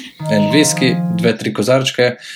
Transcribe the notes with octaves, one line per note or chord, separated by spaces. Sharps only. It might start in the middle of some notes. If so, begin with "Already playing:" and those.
D#3
F3
G#4